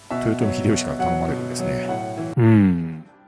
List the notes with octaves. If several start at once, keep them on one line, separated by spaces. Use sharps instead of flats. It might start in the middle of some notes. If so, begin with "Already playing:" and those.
B2 E5
F#3
B2
F#3 F#5
B2
F#3
A2 F#5
E3